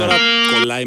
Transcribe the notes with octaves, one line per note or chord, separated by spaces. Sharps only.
A#3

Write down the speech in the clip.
τώρα κολλάει